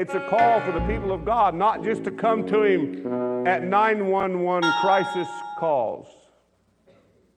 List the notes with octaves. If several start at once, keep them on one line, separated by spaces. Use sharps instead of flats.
C#4
C2 D4 B4 G#5 D6
A#1
A1
F#2
B2
G#5 A#5 F6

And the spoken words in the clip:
It's a call for the people of God, not just to come to Him at 911 crisis calls.